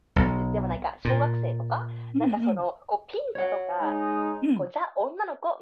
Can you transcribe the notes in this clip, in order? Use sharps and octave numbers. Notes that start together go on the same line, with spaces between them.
B1
A#2
C#5 F#5
G#3 D#4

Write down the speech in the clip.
園ではないか、小学生とか、なんかその、こう、ピンクとか、うん、こう、じゃあ女の子？